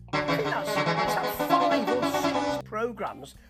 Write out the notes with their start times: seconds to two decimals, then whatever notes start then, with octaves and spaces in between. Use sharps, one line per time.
0.13 D3 F#3
0.28 C#3 E3
0.45 D3
0.67 G#3
0.75 D3 F#3
0.86 E3 G#3
0.97 F#3 A3
1.07 G#3 B3
1.23 G#3 B3
1.39 B3 D4
1.50 C#4 E4
1.60 B3 D4
1.71 A3 C#4
1.87 D4 F#4
2.02 C#4 E4
2.14 D4 F#4
2.23 C#4 E4
2.34 B3 D4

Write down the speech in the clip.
I think that's is that five or six programs